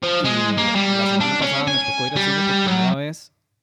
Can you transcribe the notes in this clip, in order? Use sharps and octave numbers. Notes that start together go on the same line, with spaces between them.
F3
G#3
A#3
G3
D4
C#4
G#5
G3
F#3